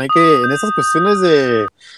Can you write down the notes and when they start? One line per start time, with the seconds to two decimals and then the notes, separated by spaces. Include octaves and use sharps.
0.09 D#6
0.44 G6